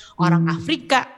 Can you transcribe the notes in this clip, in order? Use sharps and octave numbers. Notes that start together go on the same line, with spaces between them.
E3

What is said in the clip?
orang Afrika